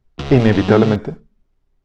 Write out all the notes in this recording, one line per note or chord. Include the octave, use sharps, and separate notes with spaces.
C#2
A#2
F#2
G#3
C#3